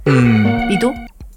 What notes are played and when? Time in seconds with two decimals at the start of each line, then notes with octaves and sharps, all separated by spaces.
0.06 G4 A4 B4
0.26 F#5
0.45 A#3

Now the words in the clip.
Mm, ¿Y tú?